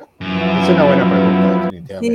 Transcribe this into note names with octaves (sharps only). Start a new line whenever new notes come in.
F#2 F3 B3 E4